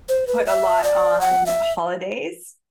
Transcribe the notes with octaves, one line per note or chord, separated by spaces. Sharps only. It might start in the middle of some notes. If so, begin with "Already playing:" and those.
C5
B4
E5
D5
F#5
E5